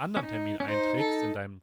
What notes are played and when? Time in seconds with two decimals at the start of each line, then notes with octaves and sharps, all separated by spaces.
0.17 C#4
0.23 D#4
0.60 C#4
0.68 D#4 C5
0.99 A4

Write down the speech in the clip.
anderen Termin einträgst in deinem